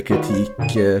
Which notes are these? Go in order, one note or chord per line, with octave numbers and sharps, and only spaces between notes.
D#3 G3 D#4 F4 F#4 B4
C5 C#5
F#2 A#2 D3 D#7
C#5